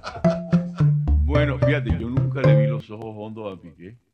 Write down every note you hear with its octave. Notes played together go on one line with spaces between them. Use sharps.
F3 E5
F3
D3
D2
C3 D5
C3 D5
E2
C3
D3 C5